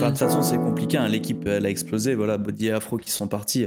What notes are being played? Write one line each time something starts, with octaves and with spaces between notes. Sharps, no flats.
E3 F3 B3 C#4 D4 A4